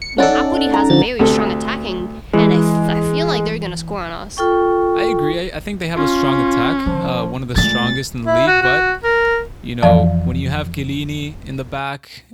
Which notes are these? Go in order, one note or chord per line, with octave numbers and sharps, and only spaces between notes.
C#7
C#4 D#4 A4 D5 F#5
A#5
D3 F3 A6
D2 C3 A3 A4
E3 G#3
F4 A4 G5 C#6
C#4 F4
D#3 F3
A#2 G#3 A3 A6
E4
F#4
F#4
A#4
F2 E3 F3 D5 F5